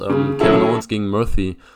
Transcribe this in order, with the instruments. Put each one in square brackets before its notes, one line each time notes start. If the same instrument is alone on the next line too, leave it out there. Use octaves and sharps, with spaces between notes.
[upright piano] C#3
F#3 C#4 E4 A4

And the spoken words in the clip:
Ähm, Kevin Owens gegen Murphy